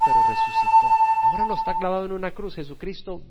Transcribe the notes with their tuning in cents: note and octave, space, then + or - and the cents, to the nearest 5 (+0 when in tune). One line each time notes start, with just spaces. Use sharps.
A5 +20